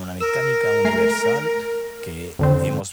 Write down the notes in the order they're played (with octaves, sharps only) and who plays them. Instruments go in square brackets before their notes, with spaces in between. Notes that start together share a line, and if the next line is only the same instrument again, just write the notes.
[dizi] A#4 [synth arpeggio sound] E6
[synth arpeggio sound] A3 G#5 C7
F2 D3 C4